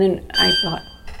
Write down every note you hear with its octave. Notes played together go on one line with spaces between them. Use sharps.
G6